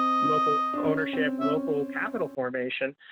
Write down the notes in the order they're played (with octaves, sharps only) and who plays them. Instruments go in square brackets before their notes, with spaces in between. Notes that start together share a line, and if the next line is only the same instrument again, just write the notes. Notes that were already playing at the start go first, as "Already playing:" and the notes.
Already playing: [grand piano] C4 [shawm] D#5
[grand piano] D4
C#4
C4
[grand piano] C#4 [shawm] E5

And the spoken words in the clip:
local ownership, local capital formation,